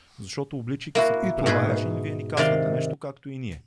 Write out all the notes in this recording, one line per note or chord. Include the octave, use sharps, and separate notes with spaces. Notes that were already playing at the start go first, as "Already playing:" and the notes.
A#3 E4 F#4
G#2 B2 G#4 B4
C3 D#3 D5 F5 C6